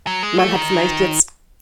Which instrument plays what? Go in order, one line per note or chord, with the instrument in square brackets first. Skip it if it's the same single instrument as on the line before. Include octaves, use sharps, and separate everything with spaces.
[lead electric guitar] F#3
G#3
A3
D#3